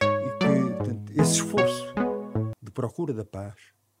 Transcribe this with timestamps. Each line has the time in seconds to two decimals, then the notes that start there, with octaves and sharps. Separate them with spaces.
0.01 G#2 C#5
0.41 F#3 A3 D5
0.80 G#2
1.19 E3 G#3 B3
1.57 B2 C#5
1.97 G#3 B3
2.35 A2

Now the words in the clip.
e que portanto, esse esforço de procura da paz